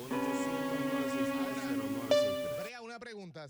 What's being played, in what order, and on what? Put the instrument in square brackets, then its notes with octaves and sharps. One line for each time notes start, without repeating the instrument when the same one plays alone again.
[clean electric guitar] C3 B4 [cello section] C#4
[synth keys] D5